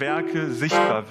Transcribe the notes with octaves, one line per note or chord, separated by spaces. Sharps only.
E4 F#4
F3 G3 A4 C6 E6